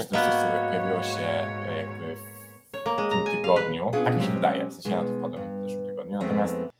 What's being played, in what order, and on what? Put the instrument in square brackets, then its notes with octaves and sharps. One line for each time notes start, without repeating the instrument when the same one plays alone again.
[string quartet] G#2 C#5 [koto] A#3 B3 [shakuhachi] F#4 [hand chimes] D#5 F5 F#6
[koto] C#5
A#3
G#3
A#5
G#5
F5
B4
[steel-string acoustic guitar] B3 C#4 D4 F4 G#4
F#3 G#3 C4 C#4 G4 A#4
B2 D#3 G#3
G2
F2 D#3 G#3 A3 B3 C4